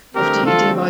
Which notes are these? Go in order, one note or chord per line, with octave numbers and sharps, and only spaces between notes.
D3 A3 C4 G4 A#4
F4 A4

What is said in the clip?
Auf die Idee war